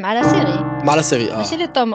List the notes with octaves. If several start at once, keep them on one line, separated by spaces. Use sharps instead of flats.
C2 D#3 D4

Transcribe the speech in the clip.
مع la série. مع la série آه. ماشي لي tome